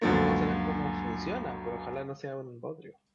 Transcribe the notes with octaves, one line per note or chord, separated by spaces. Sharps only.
C#2 F#2 D3 F3 A3 A#3